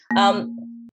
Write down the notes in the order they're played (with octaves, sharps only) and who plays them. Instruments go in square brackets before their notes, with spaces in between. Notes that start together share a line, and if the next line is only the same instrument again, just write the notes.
[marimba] A#3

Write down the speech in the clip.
Um,